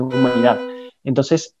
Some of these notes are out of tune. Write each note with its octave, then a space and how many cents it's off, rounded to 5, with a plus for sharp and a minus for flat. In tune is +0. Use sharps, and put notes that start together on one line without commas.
C4 -35 B4 +0